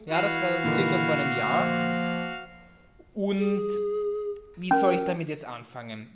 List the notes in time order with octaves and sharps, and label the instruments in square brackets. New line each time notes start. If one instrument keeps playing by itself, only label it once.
[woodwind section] E3 E4 [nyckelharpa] F#4 F5
[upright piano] A#2 D3 D#3
[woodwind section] F3 A#3
[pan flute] G#4
[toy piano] C#4 [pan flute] A#4